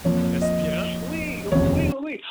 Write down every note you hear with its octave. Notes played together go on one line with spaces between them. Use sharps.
F2 F3 A#3 C#5
D#5
F1 D#2 C#3 F3 C#5